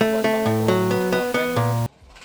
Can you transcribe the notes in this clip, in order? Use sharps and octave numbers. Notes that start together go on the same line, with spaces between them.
A3
A3
A2
F#3
B3
B3
B3
A#2